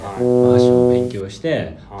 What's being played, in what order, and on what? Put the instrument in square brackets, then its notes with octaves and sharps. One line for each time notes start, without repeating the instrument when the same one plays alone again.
[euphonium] B2